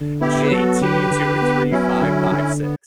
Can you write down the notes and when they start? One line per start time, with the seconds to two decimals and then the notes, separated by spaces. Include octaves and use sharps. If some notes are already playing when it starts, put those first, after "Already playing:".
Already playing: D3
0.21 B3 E4 G4
0.44 B4
0.51 F#3 F#4 A4
0.81 D3 G4 B4
1.11 D3
1.42 B3
1.71 F#3 C#4 E4
2.02 D3
2.31 D3
2.61 B3